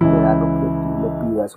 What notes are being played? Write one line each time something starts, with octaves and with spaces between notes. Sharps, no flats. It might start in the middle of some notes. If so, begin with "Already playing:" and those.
C#2 C#3 E3 E4